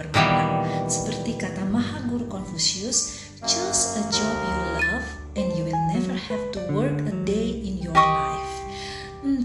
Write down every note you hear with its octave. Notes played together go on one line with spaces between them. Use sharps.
A#2 D#3 E3 G3 B3
F#2 A#3
D#2 A#4
A6 D#7
C5
G#5
F#3
B4
D5
D3
F#3
G4 D#5 C#6 D#6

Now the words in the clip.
bermakna. Seperti kata Mahaguru Confucius, choose a job you love and you will never have to work a day in your life. Hmm,